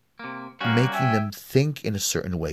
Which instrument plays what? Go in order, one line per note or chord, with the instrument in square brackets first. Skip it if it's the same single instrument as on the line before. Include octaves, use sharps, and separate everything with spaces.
[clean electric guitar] C3 A#3
[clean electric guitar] G3 C#4 F#4 [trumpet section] A#3 D5 F5
[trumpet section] E5 G5 G#5